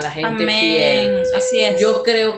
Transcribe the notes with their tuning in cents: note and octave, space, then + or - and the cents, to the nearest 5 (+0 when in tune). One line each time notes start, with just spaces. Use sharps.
B4 +45